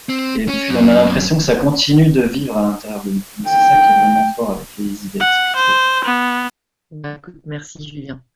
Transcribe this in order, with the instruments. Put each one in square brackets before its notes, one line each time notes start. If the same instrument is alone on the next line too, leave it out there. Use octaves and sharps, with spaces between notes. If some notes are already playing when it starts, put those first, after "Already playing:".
[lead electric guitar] C4
C#4
F#2
[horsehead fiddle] G5
[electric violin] F#5
C5
B3